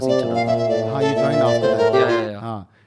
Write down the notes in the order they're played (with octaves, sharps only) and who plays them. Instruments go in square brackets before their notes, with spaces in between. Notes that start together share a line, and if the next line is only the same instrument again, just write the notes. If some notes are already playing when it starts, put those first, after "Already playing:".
Already playing: [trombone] C3
[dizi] D5
[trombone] A#2
[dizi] F5
E5
E5
[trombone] A2 [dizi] D5
[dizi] A4
[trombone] A#2 [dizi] E5
[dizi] E5
D5
[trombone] A2 [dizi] C5
[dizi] A#4
G4
F4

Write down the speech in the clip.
सीन चल रहा था? हाँ you join after that yeah या या हाँ